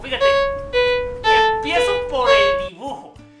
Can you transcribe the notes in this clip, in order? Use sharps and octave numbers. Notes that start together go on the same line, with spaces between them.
C#5
B4
A4
B4
C#5